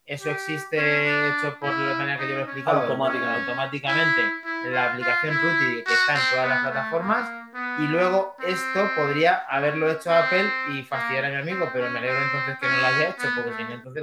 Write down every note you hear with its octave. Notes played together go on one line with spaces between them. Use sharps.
G4
C#4
D4
E4
D#4
C#4
C#4
C#4
E4
E4
F4
F4
E4
F#4
C4
B3
A3
A#3
B3
C4
C#4
C4
A#3
C4
C#4
C4
C#4
B3
A3